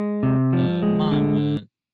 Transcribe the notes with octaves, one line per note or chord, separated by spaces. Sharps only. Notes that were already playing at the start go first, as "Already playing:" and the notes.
Already playing: G#3
C3
F3
G#3
D3